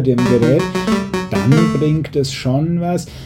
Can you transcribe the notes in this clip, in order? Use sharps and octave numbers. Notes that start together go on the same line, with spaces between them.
F#3
G3
D#3
F#3
F#3
A3
G3
F#3
G3
A#3
A3